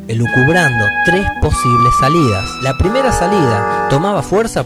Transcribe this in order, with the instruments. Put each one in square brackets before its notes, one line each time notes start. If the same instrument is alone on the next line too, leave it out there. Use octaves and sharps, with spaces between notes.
[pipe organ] G#5
[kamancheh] D6
E6
[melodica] A#3 D4 G#4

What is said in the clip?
elucubrando tres posibles salidas. La primera salida tomaba fuerza